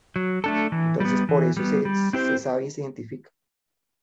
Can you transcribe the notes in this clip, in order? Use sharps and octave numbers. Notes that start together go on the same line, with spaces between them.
F#3
A3 D4 A4
E3
G3 B3
E3
G3 B3
G3
C4 E4 G4 C5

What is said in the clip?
Entonces, por eso se, se sabe y se identifica.